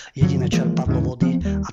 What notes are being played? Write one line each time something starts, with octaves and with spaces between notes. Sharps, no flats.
G2 D3 F3 F#3
E3 F3 G#3 A#3
D#2 G#2 C#3 E3
F3 B3 C4
D#2 G3